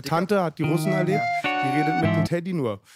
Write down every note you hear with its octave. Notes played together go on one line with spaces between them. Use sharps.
D#3 F4
E5
F5
D4 F#4 C#5 F#5
G#2 E3 F3 E5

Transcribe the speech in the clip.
Tante hat die Russen erlebt, Ja. die redet mit einem Teddy nur.